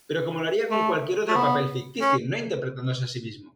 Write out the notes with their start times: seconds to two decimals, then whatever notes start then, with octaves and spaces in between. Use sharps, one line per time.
0.71 A3
1.28 A3
1.36 B3
2.01 C#4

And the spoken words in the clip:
pero como lo haría con cualquier otro papel ficticio, no interpretándose a sí mismo.